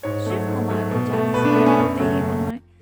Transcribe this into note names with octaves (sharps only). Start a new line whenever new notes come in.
G#2 C#5
F#3 A3
G#2
F#3 A3
B2
A3
B2 B4
D4
A3 B3
C#4
F#2
C#3 F#3 A3
F#2